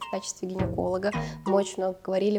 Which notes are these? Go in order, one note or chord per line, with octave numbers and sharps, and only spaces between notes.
A#5 C6 E7
B1 E2 A2 C3 F3
G#1 D#3 A#3 B5 A#6 D#7
F#4 A#5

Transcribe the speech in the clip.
в качестве гинеколога. Мы очень много говорили